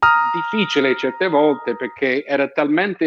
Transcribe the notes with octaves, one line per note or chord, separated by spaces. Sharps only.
A#5 D#6 F6